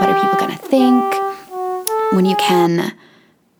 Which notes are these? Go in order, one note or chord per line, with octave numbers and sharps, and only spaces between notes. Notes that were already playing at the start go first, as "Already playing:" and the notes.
Already playing: G4
G4
F#4
A4
G#4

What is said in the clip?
What are people gonna think? When you can